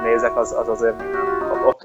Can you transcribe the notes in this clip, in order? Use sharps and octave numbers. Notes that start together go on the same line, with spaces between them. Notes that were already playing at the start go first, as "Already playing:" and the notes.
Already playing: E4 F#4
G4
F#4
F4
D#4
F#4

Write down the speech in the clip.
nézek, az, az azért még nem. Ott, ott,